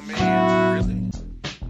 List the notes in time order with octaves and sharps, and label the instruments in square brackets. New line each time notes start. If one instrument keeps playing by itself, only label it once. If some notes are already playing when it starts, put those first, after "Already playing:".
[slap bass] A2 F#3 B3 D4 [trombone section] E4 F#4